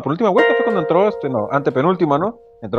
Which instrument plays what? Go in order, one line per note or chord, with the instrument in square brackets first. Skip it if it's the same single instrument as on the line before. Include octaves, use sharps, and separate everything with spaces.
[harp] A#4 C5 F5